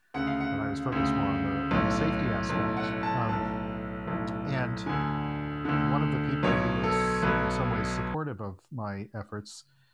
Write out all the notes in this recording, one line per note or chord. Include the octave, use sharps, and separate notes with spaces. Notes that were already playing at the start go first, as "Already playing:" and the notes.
D2 C#3 F#5
F5
F#5
D2 C#3
B1 A2
B1 A2
F#5
A5
B1 A2 A5
B1 A2
D2 D3 G#5
D2 D3
B1 B2 C#5
A4
B1 B2 B4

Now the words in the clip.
But I was focused more on the on the safety aspect. Um, and one of the people who was in some ways supportive of my efforts